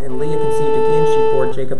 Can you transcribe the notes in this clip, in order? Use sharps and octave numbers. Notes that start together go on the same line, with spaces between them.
A4